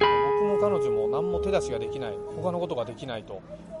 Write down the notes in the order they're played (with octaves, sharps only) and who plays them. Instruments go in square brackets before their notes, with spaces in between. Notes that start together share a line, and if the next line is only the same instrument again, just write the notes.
[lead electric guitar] G#4 B5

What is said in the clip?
僕も彼女も何も手出しができない他のことができないと